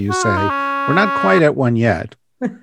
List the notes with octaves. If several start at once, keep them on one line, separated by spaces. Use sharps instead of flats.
F#4
F4
D#4
C#4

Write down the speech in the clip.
you say, we're not quite at one yet.